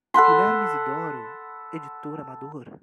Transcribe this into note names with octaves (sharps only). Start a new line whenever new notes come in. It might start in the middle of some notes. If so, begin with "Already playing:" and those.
A4 F#5 B5 C6